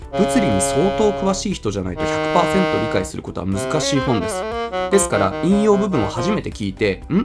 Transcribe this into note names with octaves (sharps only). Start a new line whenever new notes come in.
C#3
D#3
C3
C#4
C4
A#3
A3
F#3
A3
A#3
F#3
F3
D#3
D#3
C#3
C3
D#3
F3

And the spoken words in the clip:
物理に相当詳しい人じゃないと100%理解することは難しい本です。ですから引用部分を初めて聞いてん？